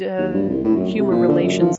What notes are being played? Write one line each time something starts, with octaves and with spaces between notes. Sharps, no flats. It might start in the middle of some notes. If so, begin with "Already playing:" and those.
D#2
G2
C2
A2
F#2
C3
A#2
D3
F#2
F3